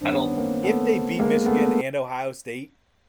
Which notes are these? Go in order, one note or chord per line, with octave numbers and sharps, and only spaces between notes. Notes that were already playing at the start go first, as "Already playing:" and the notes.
Already playing: G2 D#3 C4 D4
B3 C#4
C#4
A#3 C4
A3 B3
G#3 A#3
A3 B3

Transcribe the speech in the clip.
I don't. If they beat Michigan and Ohio State